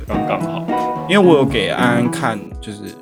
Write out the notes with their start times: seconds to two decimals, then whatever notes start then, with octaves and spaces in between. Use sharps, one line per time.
0.13 D#3 A#3 D#4 F#4
0.40 E3
0.68 A#3 D#4 F#4 B4
0.96 D#2
1.23 C#3 G#3
1.50 D#2
1.78 C#3 F#3 B3
2.05 E3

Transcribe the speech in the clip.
刚刚好。因为我有给安安看，就是